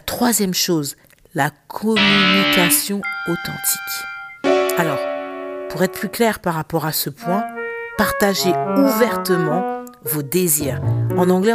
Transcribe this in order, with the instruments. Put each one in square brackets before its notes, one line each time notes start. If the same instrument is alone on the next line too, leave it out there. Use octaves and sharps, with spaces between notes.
[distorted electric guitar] D4 E5
[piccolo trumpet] G5 [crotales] F6 C7
[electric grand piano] C#4 F#4 D5 E5
[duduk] A#3
A#4
C#5
C#3
G3
A3
F#3
F#4
B3
[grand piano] A#4
F#1
A#1
F#3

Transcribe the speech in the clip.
troisième chose, la communication authentique. Alors, pour être plus clair par rapport à ce point, partagez ouvertement vos désirs. En anglais,